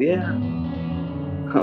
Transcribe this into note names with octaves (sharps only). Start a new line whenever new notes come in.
G#2 C#4
C#4
G#2 B3
E2 B3
E2
C#4
E2 B3
E2 C#4
D3
F#2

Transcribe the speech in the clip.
Yeah.